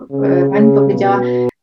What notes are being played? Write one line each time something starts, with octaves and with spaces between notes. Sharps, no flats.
C#3
C#3
B2